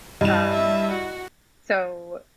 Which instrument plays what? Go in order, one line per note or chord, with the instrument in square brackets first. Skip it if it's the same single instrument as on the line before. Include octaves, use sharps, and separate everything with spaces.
[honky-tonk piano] G2 E7 [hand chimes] E4 D#5
[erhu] E5
F#4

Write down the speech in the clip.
Um, so